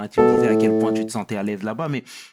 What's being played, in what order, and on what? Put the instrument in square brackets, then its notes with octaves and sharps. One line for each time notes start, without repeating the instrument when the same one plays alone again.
[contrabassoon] B2 [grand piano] A4
[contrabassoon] B2 [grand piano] A4
[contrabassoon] A2